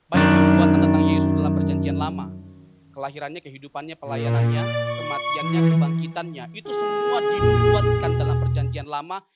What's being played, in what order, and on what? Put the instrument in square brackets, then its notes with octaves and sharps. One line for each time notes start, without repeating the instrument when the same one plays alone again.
[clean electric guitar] F#2 D#3 D4
[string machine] A#2
D5
C#6
E3
[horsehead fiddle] G#4
[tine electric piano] A1 F2 A#2
E2 B2